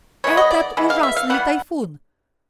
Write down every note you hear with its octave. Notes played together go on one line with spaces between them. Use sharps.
E3 G#3 B3 C#5
D#5
D5
E3 G#3 B3
F5
E5
F5
E3 G3 B3 F#5